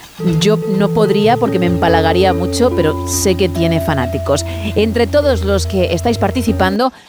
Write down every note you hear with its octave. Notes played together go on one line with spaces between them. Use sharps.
E3 A4
E3 A4
E3
D3 A4
A#2
A2 C#4
F2
F2 A4
C#4
F4
C#4
E5
E5
E4
C#4
E2 A#4
F2 E5
G2 A#4
F2
F2 C#4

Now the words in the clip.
yo no podría porque me empalagaría mucho, pero sé que tiene fanáticos. Entre todos los que estáis participando,